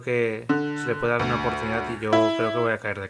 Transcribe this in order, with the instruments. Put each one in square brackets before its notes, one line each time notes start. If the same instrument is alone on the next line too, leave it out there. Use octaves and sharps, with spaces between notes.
[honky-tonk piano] D3
D2
E4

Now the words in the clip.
que se le puede dar una oportunidad y yo creo que voy a caer de